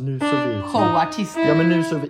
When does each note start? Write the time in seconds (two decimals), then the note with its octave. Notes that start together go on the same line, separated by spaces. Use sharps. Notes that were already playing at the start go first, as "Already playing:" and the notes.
0.21 D4
0.78 D#4
1.35 E4